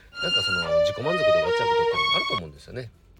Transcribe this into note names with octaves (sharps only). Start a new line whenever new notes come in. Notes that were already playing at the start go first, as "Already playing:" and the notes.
F6
D5
D#5
A#4
C#6